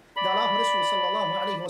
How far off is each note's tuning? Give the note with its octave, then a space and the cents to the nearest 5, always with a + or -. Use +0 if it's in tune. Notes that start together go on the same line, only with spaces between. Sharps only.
D5 +0 B5 +0